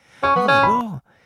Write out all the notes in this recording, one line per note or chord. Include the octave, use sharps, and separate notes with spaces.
C#4 C#6
B3
C#4
B5